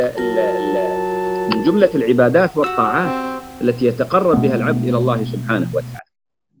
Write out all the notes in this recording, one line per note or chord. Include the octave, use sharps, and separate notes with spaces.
F#3 F4 A#4 A5
F#4 G4 F#5 E6
C4
B2 G#3 A3 B3